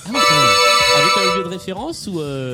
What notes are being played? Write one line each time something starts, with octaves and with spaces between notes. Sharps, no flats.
B4 D5 E6 C#7